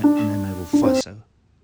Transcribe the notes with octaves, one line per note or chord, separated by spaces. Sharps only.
D4
D4
C4